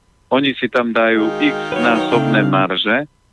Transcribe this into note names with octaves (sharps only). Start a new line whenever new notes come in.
D#3 G#3 F#4 F5 G5
F#3 D#4 B4 C#5
C#3 A3 C4 D4